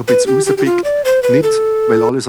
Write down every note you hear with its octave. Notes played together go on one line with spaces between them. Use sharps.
B4
G4
G4
G4
F4
D5
C5
B4
A4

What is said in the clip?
ein bisschen rausgepickt, nicht weil alles